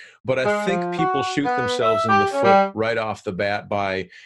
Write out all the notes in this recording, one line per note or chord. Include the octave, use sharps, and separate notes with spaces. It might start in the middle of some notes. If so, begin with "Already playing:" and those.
G#3
F3
F#4
B3
E5
G4
C#4
G3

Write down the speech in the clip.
but I think people shoot themselves in the foot right off the bat by